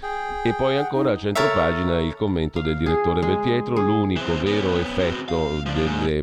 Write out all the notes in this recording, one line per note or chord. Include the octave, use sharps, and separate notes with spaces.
G#4 G5
F#5
D#4
A4 A#4 C#5 E5
F5
G#4
G#3
G#4
E3 C4
B3 C#4
C4 F#4
F5
F3 D4
G#2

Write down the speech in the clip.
E poi ancora a centro pagina il commento del direttore Belpietro, l'unico vero effetto dei